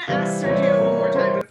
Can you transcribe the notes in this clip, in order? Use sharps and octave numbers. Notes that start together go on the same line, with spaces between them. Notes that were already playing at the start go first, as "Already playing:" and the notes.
C3 E3 G3 F5
C3 E3 G3 C#5
C#5
C3 E3 G3 A#4
C#5
C3 E3 G3 C5